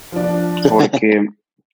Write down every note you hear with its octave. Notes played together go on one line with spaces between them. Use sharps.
F3 D4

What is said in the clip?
porque,